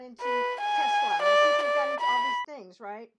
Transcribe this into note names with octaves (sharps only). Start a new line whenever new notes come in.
B4
G#5
D5
D5
B5